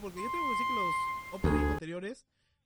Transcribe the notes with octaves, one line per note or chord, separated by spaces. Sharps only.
C6
D2 G#4